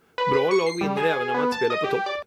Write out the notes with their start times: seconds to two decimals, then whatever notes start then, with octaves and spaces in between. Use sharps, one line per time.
0.18 B4
0.33 B4
0.51 C#6
0.66 C7
0.81 G3
0.97 G#4
1.34 B3
1.52 A5
1.70 D#5
1.84 G4
2.06 D5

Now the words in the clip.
bra lag vinner även när man inte spelar på topp?